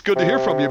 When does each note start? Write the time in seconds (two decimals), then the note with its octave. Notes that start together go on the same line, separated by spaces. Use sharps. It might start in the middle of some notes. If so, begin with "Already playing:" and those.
0.16 C3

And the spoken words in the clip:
good to hear from you,